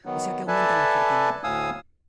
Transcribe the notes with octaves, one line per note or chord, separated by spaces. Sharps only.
D#3 F#3 B3
A4 B4 D5 E5 G#5 A5
D2 A2 F5 G#5 D#6 E6